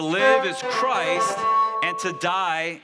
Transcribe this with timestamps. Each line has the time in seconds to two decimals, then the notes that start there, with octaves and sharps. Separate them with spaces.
0.19 C4
0.62 B3
0.73 A3
0.94 B3
1.04 C4
1.15 A3
1.25 G3
1.37 A3